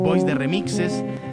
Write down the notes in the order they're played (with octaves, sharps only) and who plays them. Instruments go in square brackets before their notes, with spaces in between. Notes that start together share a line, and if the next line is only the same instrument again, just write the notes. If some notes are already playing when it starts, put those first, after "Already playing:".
Already playing: [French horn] F#3
[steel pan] C#4
C4
F4
G#3
C4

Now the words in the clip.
Boys de remixes.